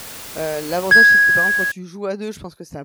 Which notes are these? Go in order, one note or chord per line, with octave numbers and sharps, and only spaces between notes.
G#6